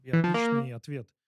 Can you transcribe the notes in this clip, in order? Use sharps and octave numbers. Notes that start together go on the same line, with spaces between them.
E3
F3
A#3